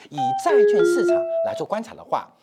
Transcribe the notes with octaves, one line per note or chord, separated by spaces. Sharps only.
G5
G#4
F4
E5